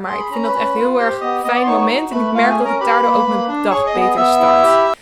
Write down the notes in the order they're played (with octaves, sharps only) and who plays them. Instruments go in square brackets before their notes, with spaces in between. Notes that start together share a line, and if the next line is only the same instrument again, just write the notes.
[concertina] G#4 C6
B5
C#4 A#5
B4 B5
C#4
F4
G4 C5 C6
B3 D#5 D#6
B3 D#5 D#6
D5 D6
C6
D#4 C#5 C#6
C#5 C#6
F#4
A3 B4 B5
A3 F4 F5
G5
G#4 G#5
C#4
A#4 A#5
G4 B4 B5
A#3
A#3
D4
G#4 C#5 C#6
D#5 D#6
B3
D#5 D#6
B3 E5 E6
E4
G4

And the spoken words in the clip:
Maar ik vind dat echt heel erg fijn moment en ik merk dat ik daardoor ook mijn dag beter start.